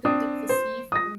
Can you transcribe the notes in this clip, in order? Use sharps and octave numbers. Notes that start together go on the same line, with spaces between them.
C4 D4 D#6
C5
D#6 A#6